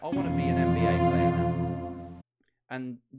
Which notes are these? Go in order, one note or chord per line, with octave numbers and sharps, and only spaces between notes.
E1 F2 C#4 F4